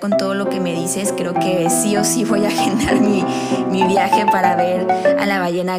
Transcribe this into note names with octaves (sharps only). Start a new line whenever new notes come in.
C3 E5
F#3 C4
C3
F#3 C4
E3 G5
B3 E4 G5
E3 F#5
B3 E4
C2 G5
B2 G3 C4 F#4
C2
B2 G3 C4 F#4
A2 A5
G5
F#3 A3 A5
A5
A2 G5
F#5
F#3 A3
F#5
F#2 D5